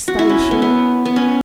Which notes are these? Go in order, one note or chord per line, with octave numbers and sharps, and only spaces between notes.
F#4
E4
C#4
C#4
B3
B3
B3
C#4